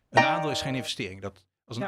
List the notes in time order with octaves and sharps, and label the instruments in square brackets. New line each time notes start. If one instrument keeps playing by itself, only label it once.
[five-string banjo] D#3 D5 G5 A#5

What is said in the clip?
Een aandeel is geen investering. Dat, als een Ja.